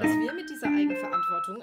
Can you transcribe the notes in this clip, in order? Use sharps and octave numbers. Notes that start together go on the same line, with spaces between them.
D#4
G6
D4
C5
E6